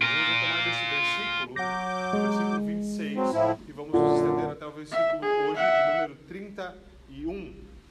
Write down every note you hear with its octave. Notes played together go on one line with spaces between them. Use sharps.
F4 A#4
F#3 F#5 D6 G6 A#6
G#3
F#3 C4
A2 F3 E4
F#2 A#2 D3 F4
E5
G#4
E5 F#5